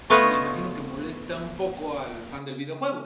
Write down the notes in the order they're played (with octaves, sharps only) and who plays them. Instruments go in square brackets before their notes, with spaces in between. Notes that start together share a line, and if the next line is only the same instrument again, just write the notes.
[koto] A3 B3 F4 B4 C#5 D#5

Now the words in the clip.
me imagino que molesta un poco al fan del videojuego.